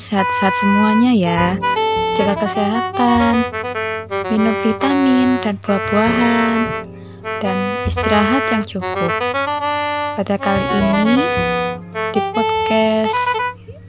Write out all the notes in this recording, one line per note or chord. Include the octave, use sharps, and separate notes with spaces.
B4
A4
B4
B4
A4
C#4
D4
E4
F#4
G4
F#4
G4
F#4
C#4
B3
A3
B3
A3
G3
F#3
G3
G3
F#3
A3
A3
B3
B3
A3
F#3
G3
A3
B3
C#4
D4
D4
C#4
F#4
E4
D4
C#4
B3
A3
G4
A4
A4
B4
B4
A4
B4